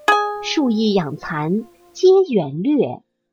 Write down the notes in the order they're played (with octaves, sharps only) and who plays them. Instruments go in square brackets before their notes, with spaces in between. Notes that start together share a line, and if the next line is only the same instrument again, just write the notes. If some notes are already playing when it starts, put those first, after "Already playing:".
[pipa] G#4 G#5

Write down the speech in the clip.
树意养蚕皆远略，